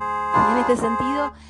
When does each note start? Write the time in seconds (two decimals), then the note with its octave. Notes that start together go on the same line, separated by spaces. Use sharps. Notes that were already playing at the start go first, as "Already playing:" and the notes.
Already playing: G#4 C5
0.33 G3 D4 F4
0.82 G#4 C5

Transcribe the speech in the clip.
Y en este sentido,